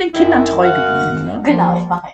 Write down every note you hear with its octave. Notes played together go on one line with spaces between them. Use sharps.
F#2 D#3 G#3 E4
F#4 F5 F#5
F3 G3 A#3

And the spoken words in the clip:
den Kindern treu geblieben, ne? Genau, ich mache